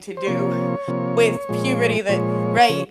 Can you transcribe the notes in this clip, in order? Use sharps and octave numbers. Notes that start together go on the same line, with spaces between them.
C5
C3 F3 A#3 C#5
C3 F3 A#3
A#2 F3 G#3
A#2 F3 G#3 C#5
C#3 F3